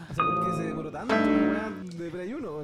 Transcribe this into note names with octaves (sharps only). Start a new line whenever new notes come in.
A1 F3 D#6
G2 A3 D4 D#4 E5